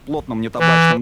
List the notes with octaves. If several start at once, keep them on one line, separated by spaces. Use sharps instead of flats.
E3